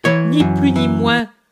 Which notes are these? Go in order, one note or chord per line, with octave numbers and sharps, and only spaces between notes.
E3 C#5
F#2
E3